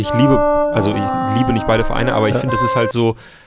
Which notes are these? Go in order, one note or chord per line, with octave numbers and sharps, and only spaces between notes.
D4
E3
C4
D#4
C#4
C5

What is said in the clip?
Ich liebe, also ich liebe nicht beide Vereine, aber ich Ja. finde, es ist halt so,